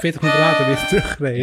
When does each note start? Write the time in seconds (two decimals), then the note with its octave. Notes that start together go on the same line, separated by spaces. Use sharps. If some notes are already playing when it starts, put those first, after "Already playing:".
0.22 D4 D#5
0.75 G5